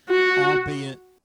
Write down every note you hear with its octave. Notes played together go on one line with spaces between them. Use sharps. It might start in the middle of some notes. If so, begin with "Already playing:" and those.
F#4